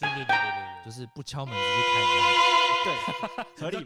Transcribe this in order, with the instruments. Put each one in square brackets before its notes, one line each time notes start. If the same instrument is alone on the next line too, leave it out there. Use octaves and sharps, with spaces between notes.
[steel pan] G#5
G5 A#5
[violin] F4 B4